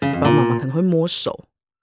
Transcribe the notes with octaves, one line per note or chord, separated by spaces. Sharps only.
C#3
F2
A#2